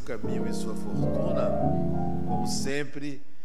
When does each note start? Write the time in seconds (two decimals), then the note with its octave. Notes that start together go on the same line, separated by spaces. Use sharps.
0.23 G#1 G#2 F3 A4
0.40 A#4
0.91 E1 D#2 D3
1.02 C5 D5
1.14 C#5 D#5
1.25 D5 E5
1.34 C#5 D#5
1.42 D5 E5
1.51 D#5 F5
1.59 D2 C3 F3 E5 F#5
1.93 F5 G5
2.27 E1 E2 C#3 F#5 G#5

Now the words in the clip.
caminho e sua fortuna, como sempre,